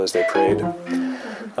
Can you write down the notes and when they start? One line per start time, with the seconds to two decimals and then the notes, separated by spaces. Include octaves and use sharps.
0.14 E5
0.34 E4 C#5 G#5
0.48 A#1 G#2
0.63 F3
0.87 C4